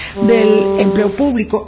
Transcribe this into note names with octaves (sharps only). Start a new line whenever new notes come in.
G3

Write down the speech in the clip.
del empleo público.